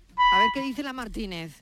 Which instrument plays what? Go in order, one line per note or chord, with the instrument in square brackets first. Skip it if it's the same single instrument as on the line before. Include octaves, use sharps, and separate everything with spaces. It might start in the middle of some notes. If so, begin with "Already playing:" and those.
[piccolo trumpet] B5